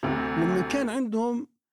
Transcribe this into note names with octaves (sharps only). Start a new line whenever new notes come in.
D2 C3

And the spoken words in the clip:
لما كان عندهم